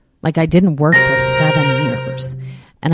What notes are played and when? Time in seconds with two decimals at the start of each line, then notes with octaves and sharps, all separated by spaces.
0.92 C3 F#3 A#4 C5 A#6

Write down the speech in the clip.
Like I didn't work for seven years. And